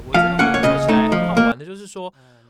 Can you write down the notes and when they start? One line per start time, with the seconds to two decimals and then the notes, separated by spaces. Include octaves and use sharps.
0.14 F3 F5
0.39 A#3 C#4 F#5
0.54 C#5
0.63 C#3 D#5
0.88 A3 D#4
1.12 F3
1.37 A#3